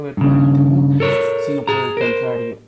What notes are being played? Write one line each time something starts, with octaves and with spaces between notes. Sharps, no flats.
G2 C#3
A4 A#4 C#5
G#4 A#5
A#4 C5